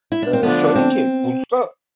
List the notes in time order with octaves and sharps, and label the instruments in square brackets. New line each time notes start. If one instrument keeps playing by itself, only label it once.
[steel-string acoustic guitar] E4
D4
C4
[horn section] D3 F3 A3 D4 [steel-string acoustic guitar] B3
[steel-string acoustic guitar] C4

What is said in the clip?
Ee, şöyle ki Bulls'ta